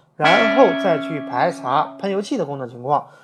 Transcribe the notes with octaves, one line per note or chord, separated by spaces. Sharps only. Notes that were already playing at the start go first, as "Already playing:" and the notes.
C#4 D5 E5